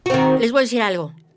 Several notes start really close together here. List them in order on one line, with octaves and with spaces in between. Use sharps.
F#4 C4 D#3